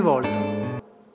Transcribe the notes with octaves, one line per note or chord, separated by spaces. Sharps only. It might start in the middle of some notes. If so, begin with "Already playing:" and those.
G#2 G#3 D4 A4
B2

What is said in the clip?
volta,